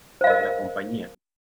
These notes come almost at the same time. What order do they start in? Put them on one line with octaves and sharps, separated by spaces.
C5 F5 D#5 A#4